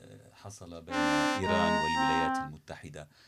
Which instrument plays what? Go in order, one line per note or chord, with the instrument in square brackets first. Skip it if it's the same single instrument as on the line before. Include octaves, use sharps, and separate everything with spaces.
[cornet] C4 [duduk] D4
[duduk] G#3 [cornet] A#5
[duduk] C4